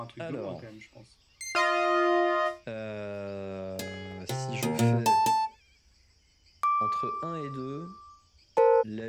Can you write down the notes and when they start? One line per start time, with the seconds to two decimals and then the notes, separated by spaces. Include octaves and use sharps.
1.41 C7
1.55 F4 D#5
3.79 G#4
4.29 C3
4.63 D#2
4.79 A#2
5.06 A5
5.26 A5
6.63 D6
8.57 A#4 C5 A5